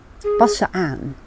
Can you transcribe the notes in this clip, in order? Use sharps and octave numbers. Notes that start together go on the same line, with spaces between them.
G#4